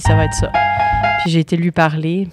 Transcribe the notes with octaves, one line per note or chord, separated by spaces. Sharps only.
G#2 G5 A#5
G2
G2
F5 G#5
F5 G#5
G#2
F5 G#5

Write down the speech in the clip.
Ça va être ça. Puis j'ai été lui parler.